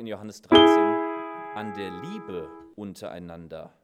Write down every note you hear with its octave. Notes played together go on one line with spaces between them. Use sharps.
E4 G#4 G7